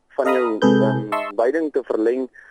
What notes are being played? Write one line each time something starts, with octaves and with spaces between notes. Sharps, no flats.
A4 D#5 F5 A#5 B5 D#6
C3 G#3 G#4 A4 B4 G6
D#5 E5 A5 C6 C#6 E6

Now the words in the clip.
van jou ehm um, weiding te verleng.